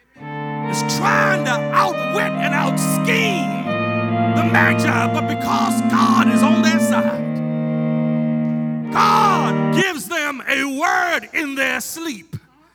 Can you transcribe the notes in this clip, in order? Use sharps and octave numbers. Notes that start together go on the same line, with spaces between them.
D3 A3 C4 A4
A#4
D5
D5
D#3 G3 C4 D#5
F5
D#5
F5
A2 F3 A#3 D#5
F5
D#5
F5
A#2 A3 C4
D#5
D5
D#3 A#3 C5
D#3 G3 A#3 A#4